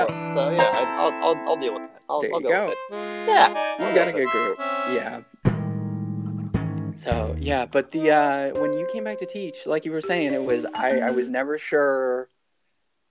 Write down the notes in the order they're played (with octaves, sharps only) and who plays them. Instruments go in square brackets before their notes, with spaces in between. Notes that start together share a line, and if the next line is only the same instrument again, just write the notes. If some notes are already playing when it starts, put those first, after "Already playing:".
[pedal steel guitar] E3 D4
[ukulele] C5 A#5
[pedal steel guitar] C4 E4 A4
[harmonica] C5
G#3 F4
D#4 D5 G#5
D#4 E4 F5
E5 C6
C4 C#4 E5
[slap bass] A2 D#3 G3 G#3
G#2 D#3 E3 C#4
D#2
[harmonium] D#4
[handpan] C5
[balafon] G4
D5
D#4
A5
A#3
A#4